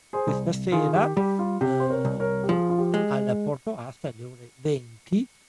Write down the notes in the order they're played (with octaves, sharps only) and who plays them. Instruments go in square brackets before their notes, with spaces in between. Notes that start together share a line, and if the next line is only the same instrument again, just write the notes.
[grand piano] G#4 C5
[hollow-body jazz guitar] C2
[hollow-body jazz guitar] D#3 [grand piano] F4 G#4
[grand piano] G4
[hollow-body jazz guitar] G3 [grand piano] G4
[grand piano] F4
[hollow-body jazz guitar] C3 [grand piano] G4
[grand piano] C5
A#4 C#5
[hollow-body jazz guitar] C2
[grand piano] A#4 C#5
G4
[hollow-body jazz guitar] F3 [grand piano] F4 G#4
[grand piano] F4
G4
[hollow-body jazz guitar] G#3